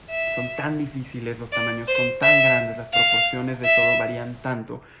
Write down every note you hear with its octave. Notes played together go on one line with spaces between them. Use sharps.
E5
D5
C5
E5
F5
E5